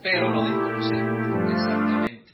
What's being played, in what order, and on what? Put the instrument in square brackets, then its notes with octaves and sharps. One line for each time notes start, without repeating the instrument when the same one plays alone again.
[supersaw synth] A#2 A3 E4 G4
G2 F3 A3 D4 F4